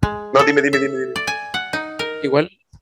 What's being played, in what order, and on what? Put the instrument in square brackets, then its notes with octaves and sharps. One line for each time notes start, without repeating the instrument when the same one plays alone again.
[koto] G#3
A4
E5
D5
G#5
F#5
D#4
A#4